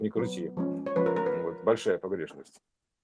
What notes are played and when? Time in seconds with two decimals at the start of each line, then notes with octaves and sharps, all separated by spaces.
0.17 F#3 B3
0.57 F3 G#3 C#4
0.86 C#5
0.96 F3 G#3 C#4 B4
1.06 A#4
1.16 A#4
1.26 B4